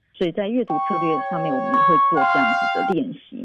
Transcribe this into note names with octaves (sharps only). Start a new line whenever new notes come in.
G5 C#6
C#5
C#6
F5 G5 C6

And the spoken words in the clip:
所以在阅读策略上面，我们也会做这样子的练习。